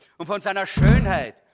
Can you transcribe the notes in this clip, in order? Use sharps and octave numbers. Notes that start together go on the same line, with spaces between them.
D3
C4
B3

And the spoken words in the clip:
und von seiner Schönheit